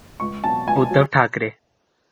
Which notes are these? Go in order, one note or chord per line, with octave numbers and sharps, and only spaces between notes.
C#2 C#6
B2 F#3 A5
C#2 G#5
F#3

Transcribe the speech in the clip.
Uddhav Thackeray.